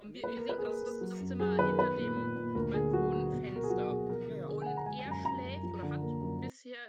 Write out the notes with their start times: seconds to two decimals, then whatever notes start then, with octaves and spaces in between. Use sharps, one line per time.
0.24 A#3 B4
0.37 A#4
0.44 A#3
0.49 B4
0.58 G#4
0.62 A#3 A#4
0.82 A#3
1.01 F#3
1.20 F#2
1.40 F#3 G#4
1.59 D#3 B4
1.69 A#4
1.78 B3 B4
1.98 A#2
2.17 A#2
2.36 A#2
2.55 D2 A#4
2.74 D3 G#4
2.93 F#3 F#4
3.13 D3
3.32 B2
3.52 B2 A#4
3.63 G#4
3.70 F#3 F#4
3.90 B2 G#4
4.09 F3 A#4
4.28 D3
4.47 D3 G#4
4.62 G#5
4.66 D3 F#5
4.77 A#5
4.86 G#3 G#5
4.99 G#5
5.05 F#2
5.11 A#5
5.24 F#2 A#5
5.44 F#2
5.63 F3
5.82 D3
6.01 A#3
6.21 F#2